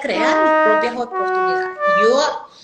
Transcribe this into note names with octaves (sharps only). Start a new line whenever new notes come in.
D#4
F#4
D5